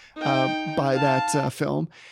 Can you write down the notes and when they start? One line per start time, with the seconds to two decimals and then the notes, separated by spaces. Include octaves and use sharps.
0.16 D#4 G5
0.91 F5 A5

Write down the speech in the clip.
uh, by that uh, film.